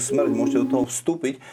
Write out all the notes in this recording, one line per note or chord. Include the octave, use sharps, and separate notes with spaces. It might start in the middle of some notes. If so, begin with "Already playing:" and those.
G#4
F4
C#4
C#4
C4
C#4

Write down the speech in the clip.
smrť, môžete do toho vstúpiť